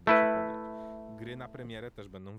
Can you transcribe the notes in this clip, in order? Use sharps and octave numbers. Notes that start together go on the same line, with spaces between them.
A3 E4 B4